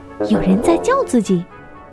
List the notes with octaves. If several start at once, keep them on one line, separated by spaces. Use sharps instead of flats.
G#2
G2
F#2
F2